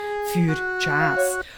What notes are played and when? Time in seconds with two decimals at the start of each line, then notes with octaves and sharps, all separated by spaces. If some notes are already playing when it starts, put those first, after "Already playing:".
Already playing: G#4
0.48 F#4
0.99 F5
1.16 C#5